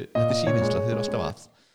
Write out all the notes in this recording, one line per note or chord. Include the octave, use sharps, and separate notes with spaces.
A#2 D#5
A#2
A#2 C#5
G#3
G#3
G#3
G#3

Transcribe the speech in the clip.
þetta er sívinnsla, þið eru alltaf að